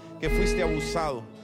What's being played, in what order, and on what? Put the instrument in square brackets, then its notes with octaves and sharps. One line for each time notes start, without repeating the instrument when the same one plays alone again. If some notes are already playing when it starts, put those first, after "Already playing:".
[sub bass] E1 [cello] A#3 G#4
[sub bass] G#1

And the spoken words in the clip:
que fuiste abusado